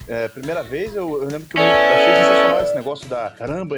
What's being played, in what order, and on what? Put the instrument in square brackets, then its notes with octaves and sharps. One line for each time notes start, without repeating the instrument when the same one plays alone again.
[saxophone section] B3 E4 A4 [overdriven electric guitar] C#4 [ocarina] D5